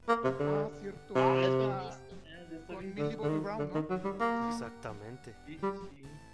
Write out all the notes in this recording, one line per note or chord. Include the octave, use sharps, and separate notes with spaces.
A#3
C3
D3
C3
D3
D3
D#3
D3
D#3
F#3
G3
A#3
G3